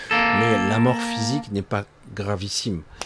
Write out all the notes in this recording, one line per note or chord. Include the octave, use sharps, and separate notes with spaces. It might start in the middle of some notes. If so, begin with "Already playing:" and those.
A#3 A4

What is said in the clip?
Mais la mort physique n'est pas gravissime.